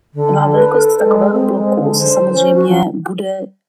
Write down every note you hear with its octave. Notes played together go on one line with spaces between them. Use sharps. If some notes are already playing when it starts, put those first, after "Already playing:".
D3
B4
A4
G#3
C4
G#3
D3
C5
C#4
F#4
F3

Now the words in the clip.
No a velikost takového bloku se samozřejmě bude